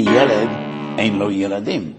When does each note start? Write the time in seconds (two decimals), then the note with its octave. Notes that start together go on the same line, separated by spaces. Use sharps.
0.06 D2 G#3 D4 F#4